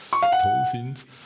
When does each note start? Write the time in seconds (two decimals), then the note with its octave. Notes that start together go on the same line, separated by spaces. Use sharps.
0.13 C#6
0.22 F5
0.32 F#5